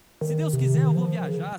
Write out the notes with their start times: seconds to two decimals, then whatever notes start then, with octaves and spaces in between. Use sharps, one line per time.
0.21 D#3
0.53 C3
0.74 D#3
0.95 F3
1.16 D#3
1.28 C#3